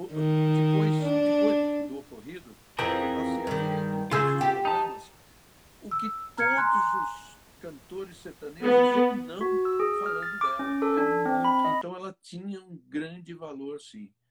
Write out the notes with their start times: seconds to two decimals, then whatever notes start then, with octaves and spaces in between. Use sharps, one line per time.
0.12 D#3
1.03 D4
2.79 F2 E3 G#4 A#4 G5
3.47 G2 D#3
4.11 C#3 F4 G#4 E6 G6
4.41 G4
4.65 D#4 A5
5.91 E6
6.38 A#5 F6 G#6 C#7
6.57 G#5 A#5 C6 F#6
8.63 B3
9.41 F#4
9.65 E6
9.80 G#4
10.06 F6
10.23 A6
10.41 D6
10.59 C#4
10.82 A4
10.97 D4
11.26 C4
11.45 B5
11.65 D#5